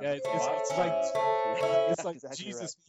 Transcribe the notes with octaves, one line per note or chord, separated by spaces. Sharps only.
C5
A3 C#5
C#4 E4
A3 C5
A4
C5
C#4 E4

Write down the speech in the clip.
Yeah, it's, it's, it's like service. Yeah, it's yeah, like exactly Jesus.